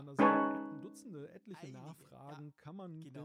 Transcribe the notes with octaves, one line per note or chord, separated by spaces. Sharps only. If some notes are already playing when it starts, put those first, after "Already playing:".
G#3 C#4 D#4 B4 C#5 A5